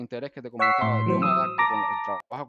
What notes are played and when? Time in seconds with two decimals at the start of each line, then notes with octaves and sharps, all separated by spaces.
0.59 C#5 F#5 C#6 E6 B6 C7
0.81 A2 C6
1.06 E3 F#3 C5
1.22 D#6 E6
1.58 A5 A#5 D6 A#6